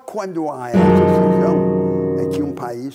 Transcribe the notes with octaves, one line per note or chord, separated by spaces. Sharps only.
F#2 C3 D#3 F3 F#3 G#3